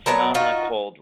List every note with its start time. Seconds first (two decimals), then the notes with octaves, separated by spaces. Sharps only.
0.06 F#3 B3 A#4 A5
0.34 D#4 F4 F#4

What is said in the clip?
phenomena called